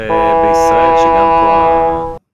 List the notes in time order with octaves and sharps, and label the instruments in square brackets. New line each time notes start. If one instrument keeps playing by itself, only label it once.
[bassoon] E3